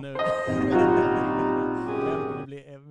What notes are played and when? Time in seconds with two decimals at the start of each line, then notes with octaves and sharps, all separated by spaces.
0.15 C5 D#5
0.47 D#1 G#1 D#3
0.72 F#3 G3 D#4 F4 F#4
1.86 F#2 G4 G#4